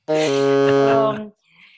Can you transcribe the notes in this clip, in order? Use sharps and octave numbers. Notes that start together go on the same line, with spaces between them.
D#3
C#3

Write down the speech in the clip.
so um,